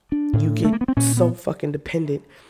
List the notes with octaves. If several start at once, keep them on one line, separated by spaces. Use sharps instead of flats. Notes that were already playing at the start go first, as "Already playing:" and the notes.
D4
A2
A3
A#3
B3
C4
A#2 C#4
B3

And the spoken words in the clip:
you get so fucking dependent